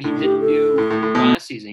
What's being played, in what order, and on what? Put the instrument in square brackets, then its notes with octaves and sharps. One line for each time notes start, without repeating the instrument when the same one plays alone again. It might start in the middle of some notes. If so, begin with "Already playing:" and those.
[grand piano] A2 [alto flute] D4
[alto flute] G4
A4
[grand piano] A2
A2
A2
B2